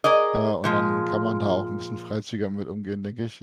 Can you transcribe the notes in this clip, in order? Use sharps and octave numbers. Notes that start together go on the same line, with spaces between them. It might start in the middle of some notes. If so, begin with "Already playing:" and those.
G#4 A#4 D5 D#5
A#2 F3 G#3